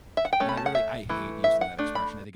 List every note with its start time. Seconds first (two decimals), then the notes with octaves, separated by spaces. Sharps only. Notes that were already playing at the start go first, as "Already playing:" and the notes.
0.17 E5
0.25 F#5
0.33 G5
0.40 A3 C#4
0.49 B5
0.57 A5
0.66 F#5
0.75 E5
1.09 E3 A3
1.44 E5
1.61 F#5
1.78 A3 D4
1.95 B5